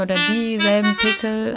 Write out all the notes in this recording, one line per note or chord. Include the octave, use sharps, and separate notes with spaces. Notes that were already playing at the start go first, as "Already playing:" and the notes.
D4
E4
F#4
A#4
G4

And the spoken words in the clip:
oder dieselben Pickel